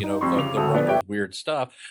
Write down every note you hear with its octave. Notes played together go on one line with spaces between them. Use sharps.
D#4
F2 G3 C6 C#6
C#3 D6 F7
D2 F#4 A4 D#6 E6
F3 B3 D4
G4 B4 C#5 E5 G5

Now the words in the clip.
you know, the, the rumpled weird stuff.